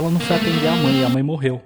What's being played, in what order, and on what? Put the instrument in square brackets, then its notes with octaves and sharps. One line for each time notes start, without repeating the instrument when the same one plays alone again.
[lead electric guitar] A#3
A3
A3
A#3
A#3
C4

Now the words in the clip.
ela não foi atender a mãe e a mãe morreu.